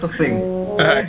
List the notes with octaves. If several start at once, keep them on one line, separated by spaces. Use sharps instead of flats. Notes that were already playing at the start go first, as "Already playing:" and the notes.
F#3
G#3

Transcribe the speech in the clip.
that's a thing. Ah,